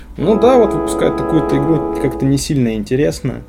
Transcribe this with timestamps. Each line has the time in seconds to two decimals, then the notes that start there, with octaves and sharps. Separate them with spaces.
0.21 C#2 A2 B3 E4 G#4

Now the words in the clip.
ну да, вот выпускают такую-то игру, как-то не сильно интересно.